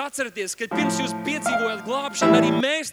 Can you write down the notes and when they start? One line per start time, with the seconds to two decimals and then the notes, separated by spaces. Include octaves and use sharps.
0.71 A2 F3
1.46 F5
2.21 A2 E3 G3 E5